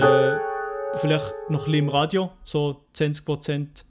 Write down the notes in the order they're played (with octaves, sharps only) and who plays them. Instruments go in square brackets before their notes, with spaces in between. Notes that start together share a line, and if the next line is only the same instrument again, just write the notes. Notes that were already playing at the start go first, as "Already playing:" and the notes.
[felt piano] G#4 A4 C#5 G5 D#6 F#6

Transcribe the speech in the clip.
äh, vielleicht noch ein bisschen im Radio, so 20%